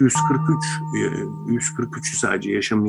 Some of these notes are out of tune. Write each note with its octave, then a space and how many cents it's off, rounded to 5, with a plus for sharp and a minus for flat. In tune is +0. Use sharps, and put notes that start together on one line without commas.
D#3 +0 A#5 -40 D6 +10